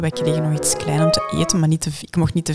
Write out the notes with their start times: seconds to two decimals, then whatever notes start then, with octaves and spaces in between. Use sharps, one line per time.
0.12 B2
0.54 D2
0.72 G#4
0.98 D#5
1.19 C#6
1.36 E4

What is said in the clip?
Wij kregen nog iets klein om te eten, maar niet te, ik mocht niet te